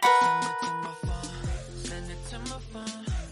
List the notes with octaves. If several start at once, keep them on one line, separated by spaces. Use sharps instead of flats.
A#4 B4 F#5 B5